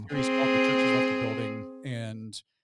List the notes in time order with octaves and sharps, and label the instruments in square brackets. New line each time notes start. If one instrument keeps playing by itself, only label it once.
[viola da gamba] C4 G#4